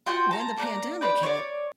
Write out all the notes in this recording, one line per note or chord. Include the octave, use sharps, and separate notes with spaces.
F4 F#4 G5
A5 A#5
A#3 D5 F#5 A#5
B4 D5 G5
C#5 D5